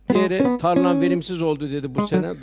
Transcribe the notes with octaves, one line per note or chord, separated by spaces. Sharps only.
B3
G#3
C#4
B3
C#4
G#3
F#3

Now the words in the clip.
Diğeri tarlan verimsiz oldu dedi bu sene.